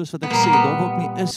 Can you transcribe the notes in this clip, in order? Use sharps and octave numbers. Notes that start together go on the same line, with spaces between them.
B3
A#2 G3 A#3
A#3
B3